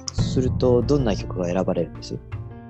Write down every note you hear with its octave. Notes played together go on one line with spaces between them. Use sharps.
D1 A#2 E3 F#3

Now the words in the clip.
すると、どんな曲が選ばれるんです？